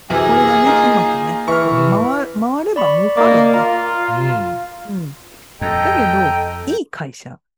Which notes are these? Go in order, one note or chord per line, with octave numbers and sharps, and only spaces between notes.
F#2 C3 E3 G#4
A#3 D#4 F4
E3 C#6 F6
D5 B5 C#6
A#3 D5 D#5 D6
F4 A#5
F2 A4 D#5 G5 A#5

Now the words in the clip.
これがね、うまくね、こう、うん回、回れば儲かるんだと。うん。うん。だけど、いい会社っ